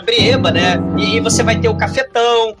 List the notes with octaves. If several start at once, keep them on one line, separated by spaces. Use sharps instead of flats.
A1 G2 D3 F#3 C4
F#2 E3 B3 E4 G4
G1 F#2 D3
F#1 F#2 E3 G3